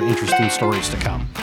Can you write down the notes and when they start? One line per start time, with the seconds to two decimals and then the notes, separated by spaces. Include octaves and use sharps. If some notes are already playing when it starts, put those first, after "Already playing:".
Already playing: F4 G#4
0.28 C5 F#5
0.63 F4